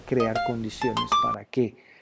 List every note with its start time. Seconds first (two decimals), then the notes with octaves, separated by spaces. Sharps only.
0.20 D#5
0.35 F5
0.82 A5
0.97 C6
1.12 D6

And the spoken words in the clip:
crear condiciones para que